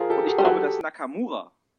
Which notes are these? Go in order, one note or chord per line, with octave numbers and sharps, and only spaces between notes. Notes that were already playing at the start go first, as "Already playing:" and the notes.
Already playing: F3 G#4 A#4
G4 A4
F#4 G#4
G3
F#3 G4 A4